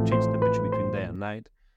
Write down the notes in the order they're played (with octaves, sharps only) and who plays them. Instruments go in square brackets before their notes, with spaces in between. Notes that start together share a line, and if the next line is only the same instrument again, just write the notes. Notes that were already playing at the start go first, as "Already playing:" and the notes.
Already playing: [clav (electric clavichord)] A1 A2 F3 A3 C4
C5
B4
C5